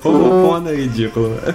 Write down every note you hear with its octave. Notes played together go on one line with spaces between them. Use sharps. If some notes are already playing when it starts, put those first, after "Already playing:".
G#2
D3
E2
B2
F#3